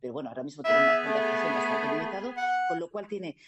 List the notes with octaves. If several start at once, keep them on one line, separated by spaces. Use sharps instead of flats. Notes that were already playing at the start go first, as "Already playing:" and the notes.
B3 G#4 E5
A3
F#5